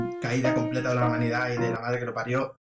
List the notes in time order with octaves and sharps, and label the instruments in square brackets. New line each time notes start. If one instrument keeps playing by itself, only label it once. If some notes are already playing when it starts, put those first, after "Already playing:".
Already playing: [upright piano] F4
D#4
D#4
B2 F#3 F4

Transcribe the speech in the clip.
caída completa de la humanidad y de la madre que lo parió,